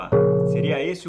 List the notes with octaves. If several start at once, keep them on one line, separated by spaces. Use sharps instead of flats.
A#2 C#3 F3 G#4 A#4 C#5